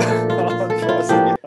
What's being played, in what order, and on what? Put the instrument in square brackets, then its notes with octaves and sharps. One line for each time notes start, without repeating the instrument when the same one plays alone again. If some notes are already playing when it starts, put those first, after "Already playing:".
Already playing: [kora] A#2 F3 A3 D4 C5
A4
F4
F4
A4
E4
F4
A2 F3 A#3 D4 G4